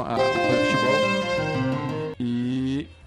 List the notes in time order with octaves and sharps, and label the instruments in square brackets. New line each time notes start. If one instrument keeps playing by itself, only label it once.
[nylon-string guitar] G4 [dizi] C5
[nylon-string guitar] F4
D#4
D4
G#3
G#3
G3
F3
D#3
C3
D3
D#3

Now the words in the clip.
a, a fazer futebol. E